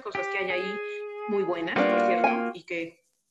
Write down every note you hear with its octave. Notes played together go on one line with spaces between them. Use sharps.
G4
G#4
G3 A#3 B3 D4 F4 F#4
G5 G#5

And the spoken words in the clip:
cosas que hay ahí muy buenas, por cierto, y que